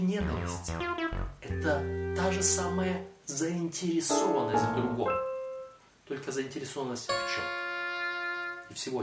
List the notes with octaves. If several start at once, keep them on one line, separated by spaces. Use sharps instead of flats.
D#2
F2
E2
F4
E4
F#1
F2 G4 A#4
D4 E4 G#4 A4
A1 A#2 A4 A#4 G#5
C5 E6 E7
F4 C#5